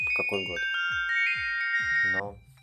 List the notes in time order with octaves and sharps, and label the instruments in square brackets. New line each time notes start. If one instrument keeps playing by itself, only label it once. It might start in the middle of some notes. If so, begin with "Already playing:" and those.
Already playing: [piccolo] D#7
[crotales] C#7
F7
G6
F6
G6
A#6
[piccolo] C#7
[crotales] C7 [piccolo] D#7
[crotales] C#7
[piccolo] A#6
[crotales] C#7